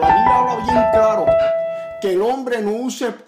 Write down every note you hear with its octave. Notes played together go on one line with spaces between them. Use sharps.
G5
A5
B5
A5
E5
E5
E5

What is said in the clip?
La Biblia habla bien claro que el hombre no use